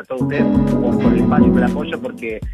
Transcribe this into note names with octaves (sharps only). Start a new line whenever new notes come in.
C#3
G#3 B3 D4
C#3
G#3 B3 D4
A2
F#3 B3
A2
F#3 B3